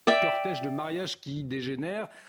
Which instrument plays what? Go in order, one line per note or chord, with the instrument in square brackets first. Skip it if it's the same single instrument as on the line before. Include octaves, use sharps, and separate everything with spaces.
[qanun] D5 E5 G5